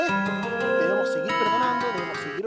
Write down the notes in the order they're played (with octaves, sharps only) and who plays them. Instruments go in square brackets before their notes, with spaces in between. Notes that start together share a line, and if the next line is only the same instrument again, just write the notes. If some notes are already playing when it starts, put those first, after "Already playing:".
Already playing: [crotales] F6 G#6 E7
[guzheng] G3
G#3
A#3
C4
[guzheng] E4 [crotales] E6 A#6 C#7 F7
[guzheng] E4
F4
G4
G#4
G4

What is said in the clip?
esto. Debemos seguir perdonando, debemos seguir